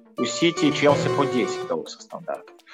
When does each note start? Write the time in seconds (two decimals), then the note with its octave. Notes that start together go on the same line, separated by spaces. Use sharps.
0.18 D5
0.57 F#4 D6
0.71 D3 C#7
0.88 B2 E3 C5
1.08 F#4
1.44 D6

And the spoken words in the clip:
у Сити и Челси по 10 голов со стандарта.